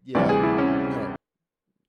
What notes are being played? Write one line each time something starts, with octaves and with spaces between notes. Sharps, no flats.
D2 C3 E3 G3 D5
G#4
E4
C#4